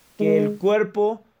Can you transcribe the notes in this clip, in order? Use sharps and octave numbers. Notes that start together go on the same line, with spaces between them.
G#3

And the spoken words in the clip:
que el cuerpo